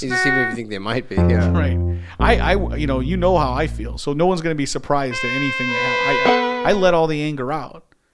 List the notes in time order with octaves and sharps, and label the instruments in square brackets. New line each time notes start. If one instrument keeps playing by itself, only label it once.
[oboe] F#4
[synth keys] F2
A#1
[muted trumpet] C5
[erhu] B4
[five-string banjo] B3 A4 F#5